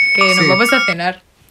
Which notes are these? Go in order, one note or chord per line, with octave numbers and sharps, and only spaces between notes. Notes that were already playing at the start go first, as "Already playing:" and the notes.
Already playing: C#7
D6
F6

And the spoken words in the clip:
Que nos vamos a cenar.